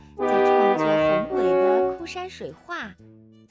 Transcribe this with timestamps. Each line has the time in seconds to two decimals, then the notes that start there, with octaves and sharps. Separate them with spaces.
0.19 B3 D#4 G4
0.76 D#3
1.31 C#4 F#4